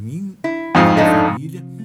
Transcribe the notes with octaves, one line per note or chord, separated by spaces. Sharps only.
E4
F2 G#2 F4
A3 D4 D#4